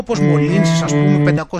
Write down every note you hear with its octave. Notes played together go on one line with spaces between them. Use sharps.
D3
E3
D3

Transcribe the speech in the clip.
όπως μολύνσεις ας πούμε